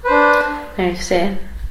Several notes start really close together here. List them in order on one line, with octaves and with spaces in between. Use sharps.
B4 C5 D4